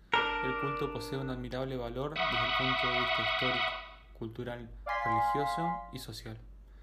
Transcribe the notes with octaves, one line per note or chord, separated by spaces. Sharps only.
D4 A#4
E5 F#5 B5 C#6 D#6
D5 F5 G#5 C6 B6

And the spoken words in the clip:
El culto posee un admirable valor desde el punto de vista histórico, cultural, religioso y social,